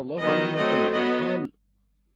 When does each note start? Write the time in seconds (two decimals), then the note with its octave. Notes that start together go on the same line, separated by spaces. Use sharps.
0.21 D#3 F#3 B3 D#5
0.57 F#3 A3 C4 D#5
0.94 F#3 B3 D#5